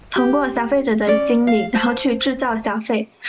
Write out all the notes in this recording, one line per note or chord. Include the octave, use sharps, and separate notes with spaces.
G4
C#4 D5
F5
C5 A5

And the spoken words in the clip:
通过消费者的心理，然后去制造消费。